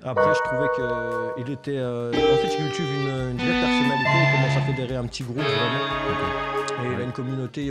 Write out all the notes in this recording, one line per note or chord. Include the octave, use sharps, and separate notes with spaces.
A#4 B4 D#5 A#5 C#6 F#6
D4 G4 A#4
B3 A5
C#2 E5 C6 C7
C#3 A3 D#4 G#4 C#5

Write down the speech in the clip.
Après, Ouais. je trouvais que euh, il était. euh, En fait, il cultive une, une vraie personnalité. Il commence à fédérer un petit groupe vraiment. Ok. Et il a une communauté.